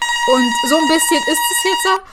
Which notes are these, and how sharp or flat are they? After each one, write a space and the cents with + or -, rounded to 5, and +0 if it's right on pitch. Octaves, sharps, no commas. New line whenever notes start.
A#5 +35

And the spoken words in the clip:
Und so ein bisschen ist es jetzt.